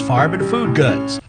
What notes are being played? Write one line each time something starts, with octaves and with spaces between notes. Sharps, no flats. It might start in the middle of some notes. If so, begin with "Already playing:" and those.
Already playing: A2 C#4
A1
G3
A2
C#4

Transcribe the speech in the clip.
farm and food goods.